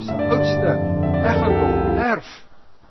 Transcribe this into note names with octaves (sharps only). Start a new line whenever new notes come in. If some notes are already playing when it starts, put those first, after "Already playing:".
Already playing: A2
G2 E5
D5
D3
G3 D5
G2
F2
D3
F2 E5
D5
F2
A#4
C2 A4
C2 G4
C2 F4
E4
G3
F4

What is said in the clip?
se oudste. Ek gaan tog erf.